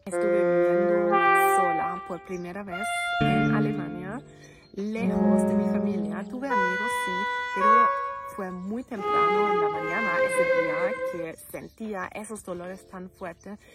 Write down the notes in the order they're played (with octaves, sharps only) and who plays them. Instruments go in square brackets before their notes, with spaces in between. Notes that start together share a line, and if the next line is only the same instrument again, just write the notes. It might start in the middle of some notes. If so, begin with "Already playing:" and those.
[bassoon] F3
[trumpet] G4
[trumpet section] F5
[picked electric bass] D3 A3
[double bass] F#3 G#3
[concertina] B4
C#5
[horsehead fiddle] G#4
C5